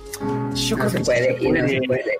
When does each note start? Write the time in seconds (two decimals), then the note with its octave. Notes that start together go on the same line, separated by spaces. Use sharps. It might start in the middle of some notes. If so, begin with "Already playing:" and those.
Already playing: G#4
0.20 B2 G#3 C#4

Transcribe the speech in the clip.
Yo No creo se que puede, sí y no se puede,